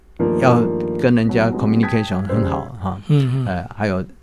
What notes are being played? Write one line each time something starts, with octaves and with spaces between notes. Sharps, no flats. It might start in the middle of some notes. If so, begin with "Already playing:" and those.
G2 D#3 F3 A3 A#3
B2 F#3
F#3 G#3 C4
G5 A5 D#6 G#6 B6
C#3 G3 C5 E6